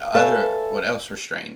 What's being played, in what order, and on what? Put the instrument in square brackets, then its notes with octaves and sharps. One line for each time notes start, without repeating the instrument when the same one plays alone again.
[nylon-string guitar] A4 B4 C#5 E5 F5 G#5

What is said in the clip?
other what else restrain